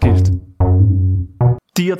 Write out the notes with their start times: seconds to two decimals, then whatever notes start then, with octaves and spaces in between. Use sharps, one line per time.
0.02 F#2
0.60 F#2
0.79 G#2
0.89 F#2
1.41 B2